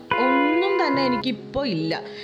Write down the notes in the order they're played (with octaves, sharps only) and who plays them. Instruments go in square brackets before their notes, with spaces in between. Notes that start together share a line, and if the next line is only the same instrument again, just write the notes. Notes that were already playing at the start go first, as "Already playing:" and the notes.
[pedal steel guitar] F4 B4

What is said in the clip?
ഒന്നും തന്നെ എനിക്കിപ്പോൾ ഇല്ല.